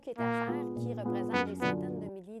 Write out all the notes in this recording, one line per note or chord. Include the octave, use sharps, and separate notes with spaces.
A#2 A#3
G#3 B3 F4
A#2
G#3 B3 F4
F#2 B3
D3 F#3 B3 D4 F4